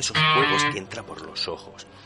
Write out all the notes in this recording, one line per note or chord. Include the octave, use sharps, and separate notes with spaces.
D#3
D3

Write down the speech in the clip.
esos juegos que entra por los ojos